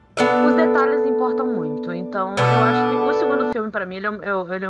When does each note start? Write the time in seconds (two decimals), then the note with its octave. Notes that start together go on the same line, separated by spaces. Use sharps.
0.17 B3 D4 A4 E5
2.37 B2 B3 D4 A4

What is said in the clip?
os detalhes importam muito. Então eu acho que o segundo filme, pra mim, ele é, o- eu- ele é